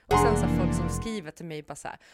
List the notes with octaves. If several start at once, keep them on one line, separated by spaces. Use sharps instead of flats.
F1 E3 A#3 D4 G#4 F#5 A#5 C6